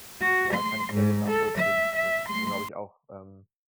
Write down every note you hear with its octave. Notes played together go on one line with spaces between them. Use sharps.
F#4
C6
G#2
A4
E5
E5
C6